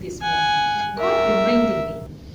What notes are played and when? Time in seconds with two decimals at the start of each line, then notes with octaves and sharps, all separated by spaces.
0.22 F#5 G#5
0.97 A#4 E5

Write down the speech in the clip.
this morning. God reminding me